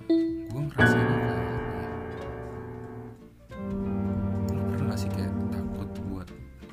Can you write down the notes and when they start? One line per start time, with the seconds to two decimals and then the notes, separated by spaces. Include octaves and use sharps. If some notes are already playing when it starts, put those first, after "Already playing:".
0.10 E4
0.78 D#1 A#1 B2 F#6 G#6
3.54 E2 G2 G3 A#3